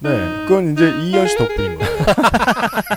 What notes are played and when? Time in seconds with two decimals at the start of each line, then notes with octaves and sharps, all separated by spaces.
0.04 D#4
0.77 D#4
1.13 F4
1.25 G#4
1.36 A#4
1.49 G#4
1.58 A#4
1.67 G#4
1.79 G#4
1.85 A#4
1.95 G#4